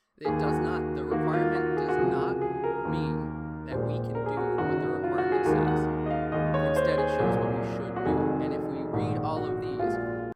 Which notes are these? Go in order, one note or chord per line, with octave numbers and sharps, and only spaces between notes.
D#2 D#3 A#3 G#4
F#4
D#2 D#3 A#3 F#4
F4
F#4
G#4
F#4
C#2 C3 F3 G#3 G#4
G#4
A#4
D#2 D#3 A#3
A#1 A#2 G#3 C5
A#4
G#4
F#4
F#1 F#2 D#3 F#4
F4
F#4
G#4
D#2 D#3 G#3 A#4
F#5
D#5
F5
D#2 D#3 G#3 D#5
C#5
C5
G#4
C2 A#2 F#3 A#3
F#4
F1 F2 D#3 G#3 G#4
A#1 G#2 D#3
F#4
A#1 A#2 G#3 F4